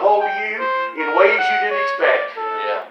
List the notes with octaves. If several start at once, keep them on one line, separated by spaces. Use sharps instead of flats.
G5
C5
A#4
F#5
C#5
D5
A4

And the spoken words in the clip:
hold of you in ways you didn't expect? Yeah.